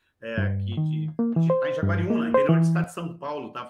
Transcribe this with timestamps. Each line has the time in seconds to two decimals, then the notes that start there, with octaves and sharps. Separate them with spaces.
0.38 G2
0.77 D#3
1.19 A#3
1.36 E3
1.50 C5
1.82 G2
2.10 A#3
2.34 C5
2.49 E3